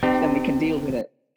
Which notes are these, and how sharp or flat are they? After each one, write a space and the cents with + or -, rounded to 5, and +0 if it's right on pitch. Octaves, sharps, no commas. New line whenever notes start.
C4 -35 D#4 -45 G4 +0